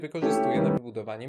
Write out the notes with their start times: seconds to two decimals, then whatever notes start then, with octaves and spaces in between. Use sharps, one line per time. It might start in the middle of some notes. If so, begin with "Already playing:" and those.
0.22 A3 C#4 E4 G4
0.55 D#3 G3 B3 E4